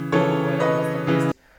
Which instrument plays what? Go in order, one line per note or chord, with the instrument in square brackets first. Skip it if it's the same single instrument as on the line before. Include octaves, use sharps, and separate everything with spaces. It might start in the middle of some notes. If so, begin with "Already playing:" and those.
Already playing: [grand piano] C#3 E3
C#3 E3 A4 C#5
B4 D#5
C#3 E3